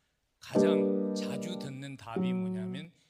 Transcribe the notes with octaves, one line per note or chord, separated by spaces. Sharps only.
G3 A#3 D4 G4 B4 D#5
F#3